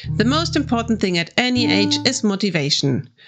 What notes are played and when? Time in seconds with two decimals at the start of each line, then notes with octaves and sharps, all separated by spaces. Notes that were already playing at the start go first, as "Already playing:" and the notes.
0.04 E1 B2 D#3
1.56 A2 D4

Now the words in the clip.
The most important thing at any age is motivation.